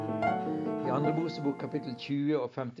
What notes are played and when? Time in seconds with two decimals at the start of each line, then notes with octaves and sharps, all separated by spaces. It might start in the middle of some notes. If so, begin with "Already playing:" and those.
Already playing: A2 D#3
0.08 A3
0.22 F5
0.27 F#3 F#5
0.46 D#3
0.66 A3
0.85 F3
1.04 A#3 F5